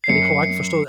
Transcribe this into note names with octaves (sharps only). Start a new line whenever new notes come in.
C7
F#2 C#7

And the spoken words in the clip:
Er det korrekt forstået?